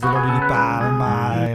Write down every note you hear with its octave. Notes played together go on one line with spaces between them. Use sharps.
B3 F#4
G#4
C#3 A4
B4
C#2 B4
C#2 G#4
G#2
E3